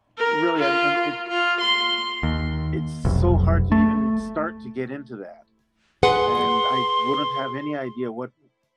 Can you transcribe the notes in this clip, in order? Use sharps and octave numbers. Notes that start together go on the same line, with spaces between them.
A#4
F4
F4
F4
C6
D#2
F1 B1
A3
G#4 B4 F#5 C6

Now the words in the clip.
really i mean it it's so hard to even start to get into that. And yeah. i wouldn't have any idea what